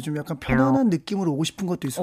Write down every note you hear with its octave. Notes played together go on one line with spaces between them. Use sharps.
C3